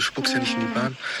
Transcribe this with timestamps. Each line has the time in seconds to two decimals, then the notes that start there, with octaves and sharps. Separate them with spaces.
0.18 D4
0.23 C4
0.45 A#3
0.71 A3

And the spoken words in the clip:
spuckst ja nicht in die Bahn.